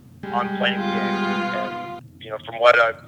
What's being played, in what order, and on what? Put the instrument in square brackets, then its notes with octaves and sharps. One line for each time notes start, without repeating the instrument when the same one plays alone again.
[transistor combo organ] G3 G#3
[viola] B3 F4